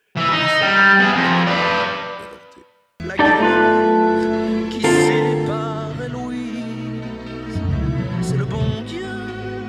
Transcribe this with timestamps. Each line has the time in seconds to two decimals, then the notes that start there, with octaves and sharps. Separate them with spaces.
0.17 E3
0.32 D#4
0.62 G3
1.00 B3 G#4
1.15 F2
1.47 B4 D5
3.19 D#4 G4 A4 D5 A5
3.40 A3 F4 B4
4.84 D3 C4 F4 A4 A#4
7.55 F#2
7.68 C#2
7.83 B2
7.99 F#3
8.13 F3
8.29 C3
8.53 D#1